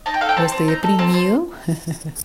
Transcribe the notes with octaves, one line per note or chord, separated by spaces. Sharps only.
D#4 A5
G5
A4 F5
G5
C4 A5
C4
D#4 A#5
A4
C4 A5
C4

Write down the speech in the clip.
o estoy deprimido